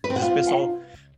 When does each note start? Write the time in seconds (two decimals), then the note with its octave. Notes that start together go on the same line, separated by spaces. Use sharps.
0.04 B4
0.10 C4
0.16 F#5
0.22 F4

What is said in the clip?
Às vezes o pessoal é.